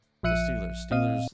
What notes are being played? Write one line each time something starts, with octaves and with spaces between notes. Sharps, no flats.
A#1 F3 E5 F#6 C#7 D#7
A#2 C4 D#5 F5 D#7